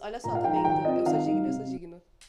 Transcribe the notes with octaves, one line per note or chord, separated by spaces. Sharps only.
A#2 A#5
F5
F3 D#4 G5
A#5
D#3 G5
C4 F4 D#5
D#3 F5
G3 D#4
C3